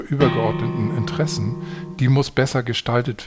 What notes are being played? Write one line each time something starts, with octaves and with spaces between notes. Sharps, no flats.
D#3 F3 F#3